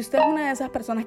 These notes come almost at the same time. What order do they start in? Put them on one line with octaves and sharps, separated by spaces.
D#5 A#5 A5